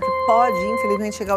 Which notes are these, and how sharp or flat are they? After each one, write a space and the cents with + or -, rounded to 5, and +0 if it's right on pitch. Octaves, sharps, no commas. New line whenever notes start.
C5 +0 C6 -5